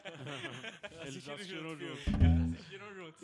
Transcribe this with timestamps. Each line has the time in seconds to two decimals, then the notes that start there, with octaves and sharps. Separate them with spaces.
2.07 G3
2.14 G2
2.20 E2